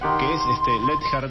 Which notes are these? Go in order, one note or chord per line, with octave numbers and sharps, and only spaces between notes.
D#3 G4 F#5 C6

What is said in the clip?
que es este Let Her